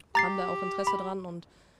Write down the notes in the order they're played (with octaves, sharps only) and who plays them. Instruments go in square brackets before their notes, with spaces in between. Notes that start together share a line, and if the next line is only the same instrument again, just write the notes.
[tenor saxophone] G4 [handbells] A#5 A6 C7
[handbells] B5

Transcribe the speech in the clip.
haben da auch Interesse dran und